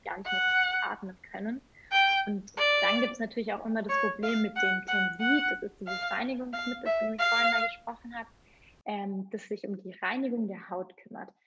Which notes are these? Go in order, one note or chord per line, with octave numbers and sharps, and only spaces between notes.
F#5
G5
D5
C#5
F5
F#5
F#5
F#5
F5
F5
E5
F5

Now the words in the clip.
gar nicht mehr richtig atmen können. Und dann gibt es natürlich auch immer das Problem mit dem Tensid, das ist dieses Reinigungsmittel, von dem ich vorhin mal gesprochen habe, ähm, das sich um die Reinigung der Haut kümmert.